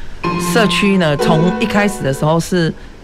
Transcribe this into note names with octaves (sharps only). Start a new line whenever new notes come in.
F3 C6 D#7
A3 F#4 B4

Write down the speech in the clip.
社区呢，从一开始的时候是